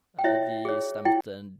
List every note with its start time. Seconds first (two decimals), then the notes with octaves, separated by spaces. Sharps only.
0.19 G5
0.24 E4 C#5 E5
0.65 G#4 C#5
1.05 E4 G5